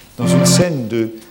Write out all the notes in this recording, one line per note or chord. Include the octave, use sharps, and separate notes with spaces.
C3 F3 D5 D6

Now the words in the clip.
dans une scène de